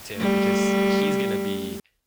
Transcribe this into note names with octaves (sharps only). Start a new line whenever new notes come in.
G3 A3